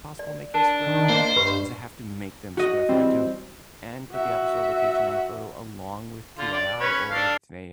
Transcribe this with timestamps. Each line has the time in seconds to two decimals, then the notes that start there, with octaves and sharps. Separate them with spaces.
0.19 D5
0.54 D4 A#4 A5
0.86 D#3
1.10 A#3 A#4 C5 D#5
1.36 G2 B4 B5 C#6
2.57 F#4 D#5
2.89 E3 G3 C4
4.12 F#4 E5
6.37 D3 F4
6.53 D5
6.79 C#4 B4 C#5
7.10 D4 A4 F5